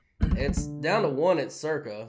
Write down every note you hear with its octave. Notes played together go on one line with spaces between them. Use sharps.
D#3
F#3
D#3
F3
D3